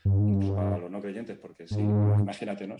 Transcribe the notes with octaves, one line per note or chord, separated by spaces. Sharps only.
G2
G#2
G2
G#2